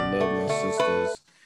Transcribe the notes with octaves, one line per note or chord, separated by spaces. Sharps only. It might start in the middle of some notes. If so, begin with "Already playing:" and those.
Already playing: B2 D5
A3
A3
A3 B4